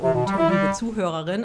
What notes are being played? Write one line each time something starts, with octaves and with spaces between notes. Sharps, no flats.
C3
B2
G3
E4
G3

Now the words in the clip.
und liebe Zuhörerin,